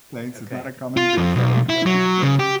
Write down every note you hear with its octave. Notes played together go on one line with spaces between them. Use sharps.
F4
F2
B1
E4
F#3
C#3
G4